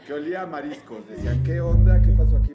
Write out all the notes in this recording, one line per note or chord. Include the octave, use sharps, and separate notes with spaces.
D#2 C3
G#1 D2